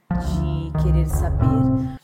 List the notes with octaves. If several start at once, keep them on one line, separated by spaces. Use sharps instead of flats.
A#1 F3
D2
C2 D#3
F1 C#2
D#1 A2 C3 C4